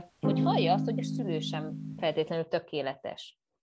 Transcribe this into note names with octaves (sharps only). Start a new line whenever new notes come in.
D#3 G#3 C4